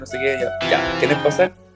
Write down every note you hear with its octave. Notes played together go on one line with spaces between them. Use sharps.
E5 F#5
C3 E3 E4 F4 F5 A5
C#3 D#4 F5 G5